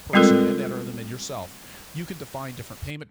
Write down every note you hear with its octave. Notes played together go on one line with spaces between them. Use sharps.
G3 G#3 C4 F4 A4 A#4